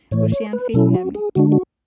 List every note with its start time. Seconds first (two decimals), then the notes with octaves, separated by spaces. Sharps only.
0.11 A2 E3 A3 C#5
0.32 C#5
0.53 B4
0.74 B2 F#3 C#4 E4 A4
0.94 F#4
1.15 G#4
1.35 D3 G#3 D4 F#4
1.52 F#4